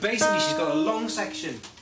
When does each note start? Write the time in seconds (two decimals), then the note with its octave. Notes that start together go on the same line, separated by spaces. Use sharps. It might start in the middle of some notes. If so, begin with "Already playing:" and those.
0.21 D#4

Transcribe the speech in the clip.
basically, she's got a long section